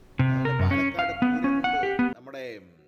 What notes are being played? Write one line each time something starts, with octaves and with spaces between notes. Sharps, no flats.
C3
A#4
F#2
C#4
F5
B3
C#4
F#5
G4
B3